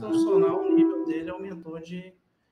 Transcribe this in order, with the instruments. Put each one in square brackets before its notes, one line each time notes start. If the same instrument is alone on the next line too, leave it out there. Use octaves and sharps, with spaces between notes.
[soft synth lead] E4
G4
F#4
E4